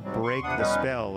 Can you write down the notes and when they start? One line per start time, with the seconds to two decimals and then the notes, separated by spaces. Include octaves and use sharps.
0.03 G#2 F#3 G3 C4
0.23 C6 C#6
0.44 C3 B3 D4 F#5 D#6
0.58 G3 B3 C#4 D#4 B4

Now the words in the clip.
break the spell